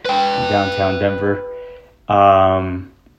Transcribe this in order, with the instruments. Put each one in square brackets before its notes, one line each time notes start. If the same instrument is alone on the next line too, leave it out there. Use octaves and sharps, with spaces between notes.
[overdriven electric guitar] B4 G5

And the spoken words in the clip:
in downtown Denver. Um,